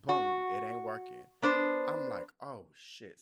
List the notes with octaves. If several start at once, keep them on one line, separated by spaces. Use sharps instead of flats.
F#4
B3 D4 C5